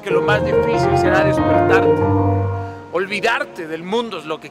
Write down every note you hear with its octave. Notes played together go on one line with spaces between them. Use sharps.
D#3 A#4
F1
C5
D#2
A#4
D#2
F1 F4
G4
F1 F4
D#2 D#4
F1
G1 D#4
D#3 F4
G1 A#4
D#3 A#4
G2
G1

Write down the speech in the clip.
que lo más difícil será despertarte. Olvidarte del mundo es lo que